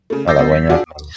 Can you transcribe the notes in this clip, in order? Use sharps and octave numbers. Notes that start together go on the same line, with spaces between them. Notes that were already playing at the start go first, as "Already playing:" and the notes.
C#3 A3
D6 E6 G6 A6 A#6 C7
B3 D#4
B6
D4 F4 F#4 G#4 D5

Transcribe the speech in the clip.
A la dueña.